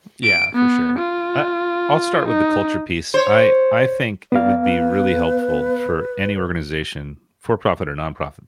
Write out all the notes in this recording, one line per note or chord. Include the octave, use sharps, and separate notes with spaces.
D7
B3
F4
D#4
C5 C#5
B3 D5 F5
B4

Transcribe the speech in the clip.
yeah, for sure. I'll start with the culture piece. I I think it would be really helpful for any organization, for profit or nonprofit,